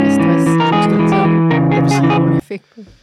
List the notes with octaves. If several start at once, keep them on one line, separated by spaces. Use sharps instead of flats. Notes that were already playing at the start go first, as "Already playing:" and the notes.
Already playing: G#2 C#4
E3
E3
A#4
G#3 G#4
E3
G4
E3
C#3 A#4
G#4
C#3
G#4
E3
G#4